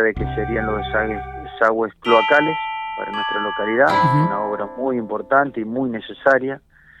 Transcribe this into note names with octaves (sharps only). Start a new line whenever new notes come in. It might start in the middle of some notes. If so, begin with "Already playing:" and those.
C2 G2 G4 F#5 D6
A5 E6 B6 D7 F7 G7
A5 C#6 D6 G#6 F#7
C4 D4 E4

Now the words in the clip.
de que serían los desagües, cloacales para nuestra localidad, una obra muy importante y muy necesaria,